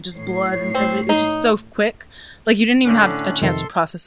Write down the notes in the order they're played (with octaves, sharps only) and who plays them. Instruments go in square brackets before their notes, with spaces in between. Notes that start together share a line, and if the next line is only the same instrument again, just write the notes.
[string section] A2 C#5 C7
[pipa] C4
D#4
[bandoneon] A2 C#4 F#6 [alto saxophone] D3
[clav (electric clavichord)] F2 C3 D#3 [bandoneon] A4 C6